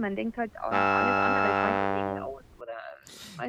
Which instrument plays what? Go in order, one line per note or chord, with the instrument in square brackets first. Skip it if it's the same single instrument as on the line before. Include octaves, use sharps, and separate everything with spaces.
[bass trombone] G2 [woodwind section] G#5 E6 F6